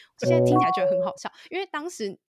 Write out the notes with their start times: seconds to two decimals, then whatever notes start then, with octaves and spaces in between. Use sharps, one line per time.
0.25 B2 C#5
0.52 F#5 C#6
0.79 C#5